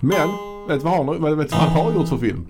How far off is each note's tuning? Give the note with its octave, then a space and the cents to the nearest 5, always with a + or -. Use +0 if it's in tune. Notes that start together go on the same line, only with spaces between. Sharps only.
G#3 -35 C6 -25
E3 +0 D#4 -20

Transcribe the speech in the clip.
Men, vet du vad han, vet vad han har gjort för film?